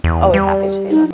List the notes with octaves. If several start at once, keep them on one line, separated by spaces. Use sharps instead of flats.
E2
G3
D#4